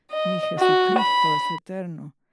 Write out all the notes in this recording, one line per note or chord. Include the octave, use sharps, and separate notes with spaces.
D#5
F#4
B5